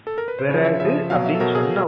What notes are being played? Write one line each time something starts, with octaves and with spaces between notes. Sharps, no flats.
A4
A#4
B4
C5
C#3 F3 C#5
E5
C#3 F3 E5
B2 F#3 F5
E5
A4
B2 F#3 A#4
G#4